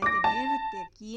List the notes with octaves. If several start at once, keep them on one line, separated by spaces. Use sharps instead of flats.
D6 A#6
A5